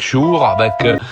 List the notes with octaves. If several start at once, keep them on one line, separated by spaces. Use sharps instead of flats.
E5 B5
F5
C#3 F4 D#5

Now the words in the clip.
jours avec